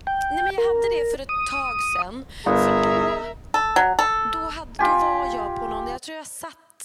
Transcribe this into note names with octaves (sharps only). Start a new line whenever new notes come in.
G5
A#4
D#6
G1 G#4 A#4 E5
A4
F#3
A4
F4 G4 G#5